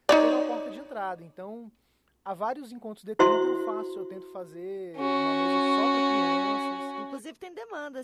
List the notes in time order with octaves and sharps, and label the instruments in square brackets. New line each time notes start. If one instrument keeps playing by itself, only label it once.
[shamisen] D#4 C#5 D5
[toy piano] E4 F#4 C5 E5 C6
[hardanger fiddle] C#4 F#4